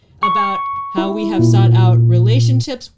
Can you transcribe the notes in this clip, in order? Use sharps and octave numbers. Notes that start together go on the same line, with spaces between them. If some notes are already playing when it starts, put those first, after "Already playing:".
C#6
E4
A#2